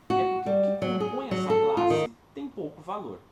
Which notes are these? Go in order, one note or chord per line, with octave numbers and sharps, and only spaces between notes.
F#4
G3
F#3
G#4
F#3
A4
F4
D#3